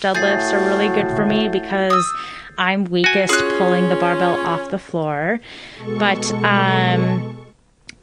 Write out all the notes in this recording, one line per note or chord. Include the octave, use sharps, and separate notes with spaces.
A2 A3 F#4 G#4 G6 A6 C7
D#6 E6
F#4 G#5
C#4 F4 G#4 F#6
B2 G#3 A4 C#6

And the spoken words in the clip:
deadlifts are really good for me because I'm weakest pulling the barbell off the floor. But um,